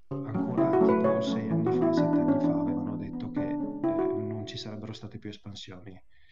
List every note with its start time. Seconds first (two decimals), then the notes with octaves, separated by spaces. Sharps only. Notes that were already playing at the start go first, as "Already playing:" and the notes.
0.11 C#3
0.35 F#3 A3 C#4
0.58 C#3 E4
0.73 F#4
0.81 F#3 A3 C#4
0.89 B4
1.04 C#3 C#5
1.27 F#3 A3 C#4
1.51 E3
1.66 F#4
1.74 B3
1.82 E4
1.97 E3 D4
2.13 D4
2.21 B3
2.28 C#4
2.44 E3 D4
2.67 B3
2.90 E3
3.13 B3
3.37 C#3 D4
3.60 G#3 C#4
3.83 C#3 E4
3.99 F#4